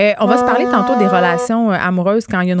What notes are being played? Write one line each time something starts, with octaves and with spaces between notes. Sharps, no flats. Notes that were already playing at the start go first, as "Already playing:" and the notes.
B3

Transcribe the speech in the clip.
Euh, on va se parler tantôt des relations euh, amoureuses quand il y a une